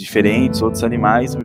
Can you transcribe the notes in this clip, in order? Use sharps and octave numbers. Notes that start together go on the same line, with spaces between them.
G1 C#2 F#2 A2 E3 A3
F2 B2 D3 B3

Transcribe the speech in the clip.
diferentes, outros animais, por